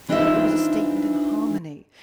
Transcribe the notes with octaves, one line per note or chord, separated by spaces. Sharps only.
E3 D4 D#4 F4 C5 E5